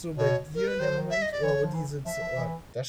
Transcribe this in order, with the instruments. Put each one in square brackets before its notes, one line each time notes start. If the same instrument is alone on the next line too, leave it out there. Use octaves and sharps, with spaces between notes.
[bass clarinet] B2 [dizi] C#5
[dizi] A#4
B4
[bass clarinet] D#3 [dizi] C5
[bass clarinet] D3
D#3
[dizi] E5
D#5
D5
[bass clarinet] E3 [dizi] C#5
[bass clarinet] F3
E3
[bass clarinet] F3 [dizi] E5
[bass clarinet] F3
E3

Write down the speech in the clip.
so bei dir der Moment, oder diese, oder das